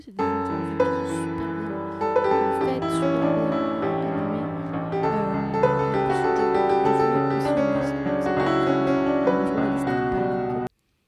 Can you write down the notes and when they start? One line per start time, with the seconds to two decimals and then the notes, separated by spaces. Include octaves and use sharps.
0.19 F#2 A4
0.50 E3
0.80 F#2 B4
1.09 E3
1.40 E3
1.70 G3
2.01 G3 A4
2.16 B4
2.24 G4
2.31 F#2 A4
2.61 A1 G4
2.82 E4
2.92 E3
3.02 C#4
3.21 A1 D4
3.52 E3 E4
3.82 A1 G4
4.12 G2
4.43 A1
4.73 A1
4.92 G4
5.03 C#2 A4
5.34 C#2
5.54 A4
5.63 C#3 B4
5.79 A4
5.94 C#3 G4
6.10 F#4
6.24 C#3 A4
6.39 A4
6.54 G3 G4
6.69 G4
6.84 C#3 A4
6.99 A4
7.14 C#3
7.30 G4
7.45 C#2 D4
7.57 C#4
7.75 C#2
7.81 C#4
8.05 F#3 D4
8.26 F#4
8.37 C#2 F#4
8.46 E4
8.66 C#2 C#4
8.87 C#4
8.97 C#2
9.06 D4
9.27 F#3 B4
9.57 C#2
9.87 B2 F#4
10.18 G3
10.48 B2